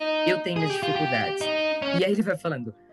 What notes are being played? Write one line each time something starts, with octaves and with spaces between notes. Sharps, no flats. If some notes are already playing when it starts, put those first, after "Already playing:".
Already playing: D#4
G#4
G4
F4
G4
D#4
C#4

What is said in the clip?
eu tenho minhas dificuldades. E aí ele vai falando,